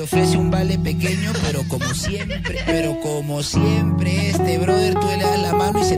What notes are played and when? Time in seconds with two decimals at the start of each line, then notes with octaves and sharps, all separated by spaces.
0.12 F#2 E3 F#4
2.68 E4
3.54 F#2 C#3 E3
4.35 E4
4.39 F#4
4.68 F#4
4.96 G#4
5.24 G#4
5.53 G#4
5.75 G#4
5.81 F#4